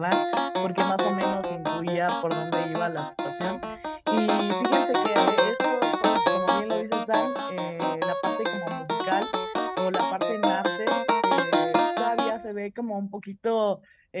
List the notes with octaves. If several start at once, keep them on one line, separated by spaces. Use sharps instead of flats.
D#3 F4
A#3 C#4
F#3
A#3 C#4
F3 F#4
C4 D#4
F3
A3 C4 D#4
F3
A#3 C#4
A3 F4
C4 D#4 F4
A3
C4 D#4
D#3 F4
F#3 A3
A3
D#4
F3 D#4
F4
A3 C4 D#4 F4
F4
F#3 F#4
F#4
A3 C4 D#4 F4
D#3 F#4
A4
F#3 C4 D#4 A#4
A4
F#3 C5
C4 D#4 C5
D#3 F4
F#4
A3 C4 D#4 A4
A#4
F3 C#5
A#3 C#4
F3
A#3 D#4
D#3 C#5
A3 C#4
D#3
F#3 C4 D#4
F#3 C#5
A#3 D#4 C#5
F3 C5
A3 C4
A3 A#4
F#4
D#4 F4
A4
F#3 A4
A#3 D#4 F#4
F#3 A4
A4
A#3 C#4 A#4
F3 D#5
C4 D#4 F5
F3 C5
A#3 C#4 C5
A3 A#4
A#4
C#4
C5
D#3 F4
A#3 D#4 F4
A3
C#4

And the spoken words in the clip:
Dan, porque más o menos intuía por dónde iba la situación. Y fíjense que eh, esto, como bien lo dices, Dan, eh, la parte como musical o la parte en artes eh, todavía se ve como un poquito